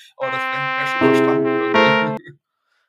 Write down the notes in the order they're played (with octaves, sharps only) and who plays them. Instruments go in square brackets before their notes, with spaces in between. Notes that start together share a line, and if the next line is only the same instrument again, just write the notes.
[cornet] C4
[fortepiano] C3 [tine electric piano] E4 G#4
[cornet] C4
[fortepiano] A3 C5 [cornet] A#4